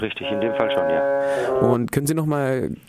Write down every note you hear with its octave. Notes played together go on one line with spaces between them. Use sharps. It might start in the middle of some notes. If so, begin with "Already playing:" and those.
C#3
B2
C3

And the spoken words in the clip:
Richtig, in dem Fall schon, ja. Und können Sie nochmal